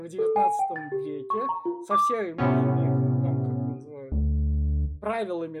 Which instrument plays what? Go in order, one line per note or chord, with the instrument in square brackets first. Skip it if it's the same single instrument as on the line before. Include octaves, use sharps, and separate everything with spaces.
[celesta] A4
G#5
G5
A6
G4
C#6
A#5
F4
D6
[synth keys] A2 C3 B3 C#4
[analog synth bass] D2